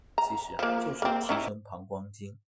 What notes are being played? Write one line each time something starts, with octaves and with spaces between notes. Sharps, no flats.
A#5
F3 A#3
A#3 C4
C#4 D#4 E4